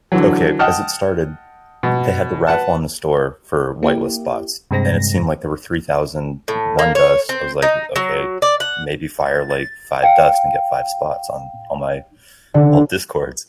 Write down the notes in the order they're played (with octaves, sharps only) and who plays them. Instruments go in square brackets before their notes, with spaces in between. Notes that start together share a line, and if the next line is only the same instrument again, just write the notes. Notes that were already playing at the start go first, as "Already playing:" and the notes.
[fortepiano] D3 E3 F#3
D#5 F#5 G5 A5 F6
B2
B4 F#5 A5
[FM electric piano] A#3 E4 G4
G2 C3 G#3 C4 A#6
[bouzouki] A2
A#3
C#5
C4
D#4
F#3
D5
F#5
[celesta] F5 G5
[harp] D3 [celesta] D5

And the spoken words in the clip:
Okay, as it started, they had the raffle on the store for whitelist spots, and it seemed like there were three thousand one dust. I was like, okay, maybe fire like five dust and get five spots on all my all discords.